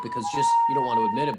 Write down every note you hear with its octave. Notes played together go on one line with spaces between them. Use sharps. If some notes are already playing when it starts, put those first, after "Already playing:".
Already playing: B5
G#5
A#5